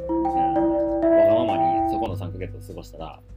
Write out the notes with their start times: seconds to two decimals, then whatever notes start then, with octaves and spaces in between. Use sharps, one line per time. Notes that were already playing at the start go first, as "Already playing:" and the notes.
Already playing: C5
0.09 E4
0.25 G5
0.56 E4 D5
1.02 E4 E5
1.49 E4 G5